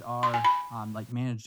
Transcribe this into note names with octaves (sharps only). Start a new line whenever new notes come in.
C6
G#5
B5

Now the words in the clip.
are um, like managed